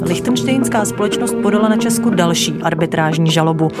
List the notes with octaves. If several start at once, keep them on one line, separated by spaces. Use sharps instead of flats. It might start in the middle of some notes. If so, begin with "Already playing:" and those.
A#3